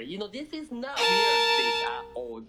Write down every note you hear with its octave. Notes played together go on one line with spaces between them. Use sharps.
A#4 A5